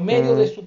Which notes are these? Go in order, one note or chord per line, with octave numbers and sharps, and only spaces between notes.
C3